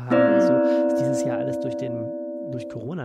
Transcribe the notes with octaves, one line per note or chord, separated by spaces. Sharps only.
B3 C4 E4 C5 D5